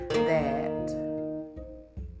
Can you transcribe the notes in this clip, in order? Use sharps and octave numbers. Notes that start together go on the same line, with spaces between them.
D#3 A#3